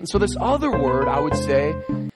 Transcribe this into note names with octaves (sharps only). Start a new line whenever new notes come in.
C2 B2 B3
C2 B2 B3 C5
B4
B4
B4
E2 C3 G#3 D4 C5
C3 G#3 D4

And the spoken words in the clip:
And so this other word I would say